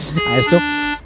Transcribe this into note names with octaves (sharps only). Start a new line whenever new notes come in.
G#4
D4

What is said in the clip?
A esto.